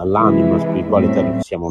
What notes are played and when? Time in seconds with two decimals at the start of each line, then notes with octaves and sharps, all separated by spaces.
0.15 C3 E3 G#3 E4
0.91 F#2 A2 G3 C4 E5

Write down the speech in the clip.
all'anima spirituale eterna che siamo